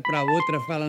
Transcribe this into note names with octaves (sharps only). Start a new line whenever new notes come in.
B5
B5
A5
C6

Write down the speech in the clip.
para a outra e fala: